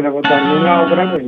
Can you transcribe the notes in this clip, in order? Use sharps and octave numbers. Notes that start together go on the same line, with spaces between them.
C#4 F#5 A5
F#3
C#4
F#3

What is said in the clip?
de votar-ne una altra, doncs